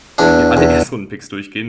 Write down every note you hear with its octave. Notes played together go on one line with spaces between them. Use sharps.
E2 D4
E2